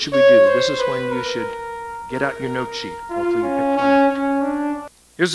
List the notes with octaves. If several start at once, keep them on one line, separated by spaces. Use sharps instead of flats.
C#5
C5
B4
A#4
A#4
F4
C#4
C#4
C#4
D4